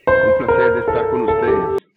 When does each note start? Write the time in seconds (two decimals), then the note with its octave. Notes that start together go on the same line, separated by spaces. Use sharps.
0.07 C5
0.48 A#4
0.88 A4
1.28 A4
1.48 G4